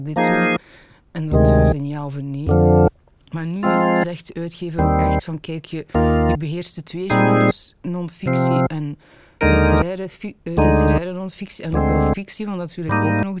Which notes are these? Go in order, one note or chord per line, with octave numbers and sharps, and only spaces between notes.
F3 A#3 D#4 G#4
D2 C3 D#3 G#3
F2 D3 F3
F3 G#3 C4 F4
D#2 D#3 G3 C4
D#2 D#3 A#3 F4
A#2 G3 C4 D#4 G#4
C3 F3 C4
D#2 D3 G#3 D#4 A#4
D2 D3 G#3 D#4
D2 D3 G#3 C4
G#2 G3 A#3 D#4